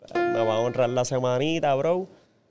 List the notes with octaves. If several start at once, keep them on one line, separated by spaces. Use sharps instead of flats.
F4